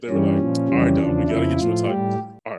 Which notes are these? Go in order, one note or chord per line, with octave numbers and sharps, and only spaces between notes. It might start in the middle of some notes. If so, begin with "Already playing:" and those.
G2 E3 G3 C#4
A#2 F3
F2 C#3 E3 G3
E2 C#3 F3 D4
F2 C#3 F3 E4
A2 F3 F4
A2 G3 G4